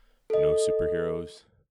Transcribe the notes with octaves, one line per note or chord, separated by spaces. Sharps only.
A4 D#5